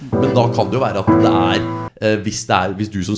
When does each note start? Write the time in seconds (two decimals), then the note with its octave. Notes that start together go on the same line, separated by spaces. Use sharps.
0.12 A2 G3 B3
1.07 A2 E3 B3 E4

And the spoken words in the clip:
men da kan det jo være at det er Eh, hvis, er, hvis, du som